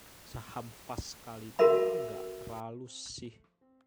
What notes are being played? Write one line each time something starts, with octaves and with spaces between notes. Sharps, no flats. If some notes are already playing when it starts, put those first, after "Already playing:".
F#4 A4 A#4 E5 B5